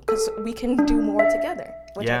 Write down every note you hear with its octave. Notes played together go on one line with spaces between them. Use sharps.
A4
D4
E5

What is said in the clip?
because we can do more together which i